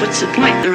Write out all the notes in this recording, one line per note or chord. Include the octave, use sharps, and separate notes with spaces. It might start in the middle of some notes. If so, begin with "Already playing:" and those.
Already playing: C3 E3 A#3 D4
C3 G3 A#3 F4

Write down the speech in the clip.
What's the point? They're